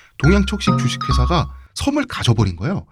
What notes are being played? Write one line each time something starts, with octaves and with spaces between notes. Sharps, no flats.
C2 F6
C3 F3 A#3 D#6
D#6
C2 C#6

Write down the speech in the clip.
동양척식 주식회사가 섬을 가져버린 거예요.